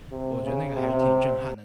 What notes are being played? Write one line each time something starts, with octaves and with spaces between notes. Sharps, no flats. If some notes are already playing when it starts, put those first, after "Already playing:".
C3
C#3
C3